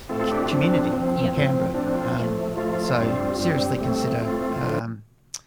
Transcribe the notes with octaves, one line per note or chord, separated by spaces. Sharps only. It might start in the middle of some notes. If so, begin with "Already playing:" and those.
A2 A3 C4 F4 A4
F4 A4
D4 G4
F4
F2 F3 C4 D4
F2 F3 C4
A2 F3 C4
A2 F3 C4 D4
F4
A2 F3 A3
A2 F3 A3 F4
G2 G3 C4
G2 G3 C4
A2 A3 C4
A2 A3 C4 F4
D3 F3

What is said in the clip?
c- community in Yeah. Canberra. Um, So seriously consider, um,